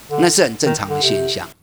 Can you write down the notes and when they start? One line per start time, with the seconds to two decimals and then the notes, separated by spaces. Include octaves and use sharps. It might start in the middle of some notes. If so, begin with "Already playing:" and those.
0.10 D3
0.65 D#3
0.89 D3
1.03 C3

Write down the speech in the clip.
那是很正常的现象，